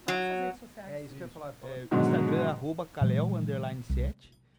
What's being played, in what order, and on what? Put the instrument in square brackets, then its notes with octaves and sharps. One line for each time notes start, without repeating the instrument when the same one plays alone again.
[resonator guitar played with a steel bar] F#3
[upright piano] G#2 B2 D3 D#3 F#3
[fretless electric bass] A#2 E3 F#3 G#3
C2